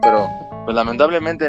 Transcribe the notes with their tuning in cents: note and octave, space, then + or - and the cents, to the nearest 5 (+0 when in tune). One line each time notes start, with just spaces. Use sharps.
D5 +0 G#5 +0